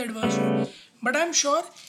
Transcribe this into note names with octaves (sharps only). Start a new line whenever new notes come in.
C#3 G3 A3 B3